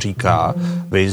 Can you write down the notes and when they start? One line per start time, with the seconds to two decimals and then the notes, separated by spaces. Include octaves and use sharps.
0.16 B2
0.26 A2
0.36 E3
0.46 F3